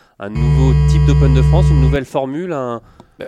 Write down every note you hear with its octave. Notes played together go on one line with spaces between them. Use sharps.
C2 D3